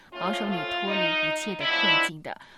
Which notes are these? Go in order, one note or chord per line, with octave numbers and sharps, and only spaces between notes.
A2 F3 A3 C#4 F4
F4
D#4
A2 F3 G#3 B3 D4 E4